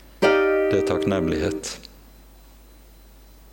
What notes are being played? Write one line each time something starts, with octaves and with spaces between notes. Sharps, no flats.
D#4 G4 D5 D#5 F5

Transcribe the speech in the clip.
det er takknemlighet.